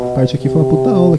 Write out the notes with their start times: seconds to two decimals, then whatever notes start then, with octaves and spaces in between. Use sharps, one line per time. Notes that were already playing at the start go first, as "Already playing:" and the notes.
Already playing: B2
0.35 C3